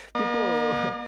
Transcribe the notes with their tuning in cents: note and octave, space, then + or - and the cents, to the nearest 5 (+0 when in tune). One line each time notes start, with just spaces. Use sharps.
A#3 +40 D#5 -40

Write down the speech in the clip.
Tipo